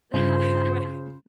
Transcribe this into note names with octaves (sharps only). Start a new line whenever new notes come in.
G2 C#3 F4 C5